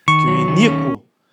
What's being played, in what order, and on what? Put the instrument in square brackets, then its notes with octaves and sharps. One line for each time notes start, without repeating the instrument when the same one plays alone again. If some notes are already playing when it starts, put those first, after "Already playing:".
[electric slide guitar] D#3 [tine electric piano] C#6
[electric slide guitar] F#3
D#3
C#4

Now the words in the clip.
que o iníquo,